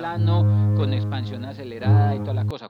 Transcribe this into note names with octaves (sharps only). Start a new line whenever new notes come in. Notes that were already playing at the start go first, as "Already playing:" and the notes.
G#2
G#2